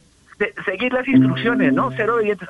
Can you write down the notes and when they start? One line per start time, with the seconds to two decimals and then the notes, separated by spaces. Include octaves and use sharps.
1.13 C3